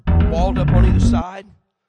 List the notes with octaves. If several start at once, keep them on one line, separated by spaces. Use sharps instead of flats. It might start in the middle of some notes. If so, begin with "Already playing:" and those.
E2
G#3
B3
D3
A1
F#2
A#3